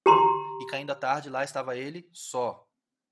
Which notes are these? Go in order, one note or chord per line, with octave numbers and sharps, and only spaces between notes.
G4 A#5 C6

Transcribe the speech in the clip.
E caindo a tarde, lá estava ele só.